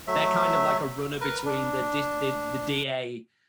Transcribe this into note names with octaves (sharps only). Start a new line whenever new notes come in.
F#3 A3 E5
A#4 B4
D4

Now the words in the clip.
they're kind of like a runner between the the, the da